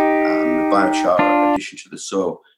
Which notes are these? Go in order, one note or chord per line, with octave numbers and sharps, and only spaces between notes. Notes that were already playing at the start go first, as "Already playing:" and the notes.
Already playing: D#4 G4
D4 F4